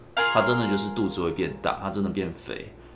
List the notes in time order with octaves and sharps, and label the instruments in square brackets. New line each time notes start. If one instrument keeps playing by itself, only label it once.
[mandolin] F4 G#4 A#4 F5